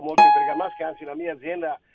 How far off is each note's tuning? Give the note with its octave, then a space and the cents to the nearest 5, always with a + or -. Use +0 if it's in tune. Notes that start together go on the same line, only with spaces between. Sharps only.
G#5 +10